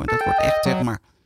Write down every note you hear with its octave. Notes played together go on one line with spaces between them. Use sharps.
A4
G5
D#5
F#3